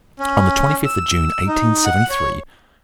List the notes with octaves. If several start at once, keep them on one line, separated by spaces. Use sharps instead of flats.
C#4
E6
D#4
F#5
C#5